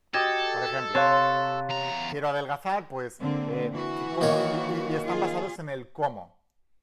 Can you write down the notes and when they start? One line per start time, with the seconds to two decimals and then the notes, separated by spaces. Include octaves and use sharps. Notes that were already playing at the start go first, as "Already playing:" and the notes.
0.14 F#4 G4 A4 D#5 D6 D#6 G#6
0.95 C3 C#5 F5 A5 C6 F#6 A6
1.69 E2 A#5
3.21 D3 A#3 C4
3.72 E3 F#4
4.21 D#3 A#3 C#5
5.05 F4 G#4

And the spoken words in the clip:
Por ejemplo, quiero adelgazar, pues, eh, y, y están basados en el cómo.